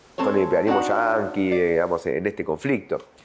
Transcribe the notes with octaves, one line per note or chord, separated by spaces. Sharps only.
G#3 C4 A4 C5 C#5
C4 D4 D#4 F#4 F#5
D5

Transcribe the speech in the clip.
con el imperialismo yanqui, digamos, en este conflicto.